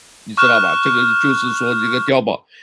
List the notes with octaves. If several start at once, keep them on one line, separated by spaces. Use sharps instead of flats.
C#6 F6 F#6 E7